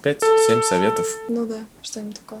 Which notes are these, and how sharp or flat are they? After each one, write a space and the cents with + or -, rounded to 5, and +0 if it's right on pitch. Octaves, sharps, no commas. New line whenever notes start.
A4 +10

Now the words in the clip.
5-7 советов. Ну да, что-нибудь такое.